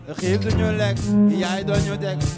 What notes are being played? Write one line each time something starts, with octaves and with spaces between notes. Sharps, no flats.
G2
F2
A#2
G#3
G3
D#3
D3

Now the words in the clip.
Khil du lek, ya do nyon dek.